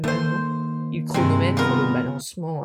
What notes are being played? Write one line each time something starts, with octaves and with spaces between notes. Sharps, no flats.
D#3 A3 A#3 C5
G2 C3 G#3 C4
B3 F4 A#4